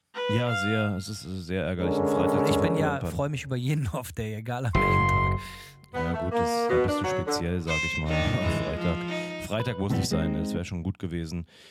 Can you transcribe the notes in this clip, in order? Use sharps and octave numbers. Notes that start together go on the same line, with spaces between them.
B4
F5
D3 G#3 C#4 A#4
F#1 C6
B3
A3
A#3
B2
D4
F#3
D3
C5
D#3 D4 D#4
E3 G#3
F3
D#4
B4
A2 C3 E3 F3 G3 B3
G#3 C4 D#4